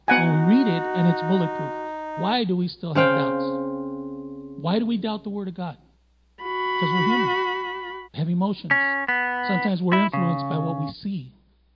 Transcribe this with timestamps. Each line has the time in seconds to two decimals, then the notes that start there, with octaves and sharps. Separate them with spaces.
0.08 B3 D#4 F#4 F#5 G#5
2.95 C#3 C4 F5 G5
6.44 F#4 B5
8.71 C#4
9.08 B3
9.93 E4
10.13 C#3